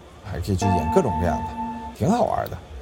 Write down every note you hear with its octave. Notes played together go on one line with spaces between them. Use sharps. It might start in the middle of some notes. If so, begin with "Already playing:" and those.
A#3 A5